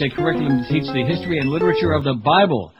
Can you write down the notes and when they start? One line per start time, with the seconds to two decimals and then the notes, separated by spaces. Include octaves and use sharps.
0.18 F4
0.35 B3
0.50 G#5
0.70 C#3
0.88 C4
1.10 F#2
1.23 B6
1.42 E7
1.61 A4
1.85 F#2